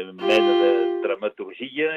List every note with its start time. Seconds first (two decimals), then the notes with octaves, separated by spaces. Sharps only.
0.19 F4 G4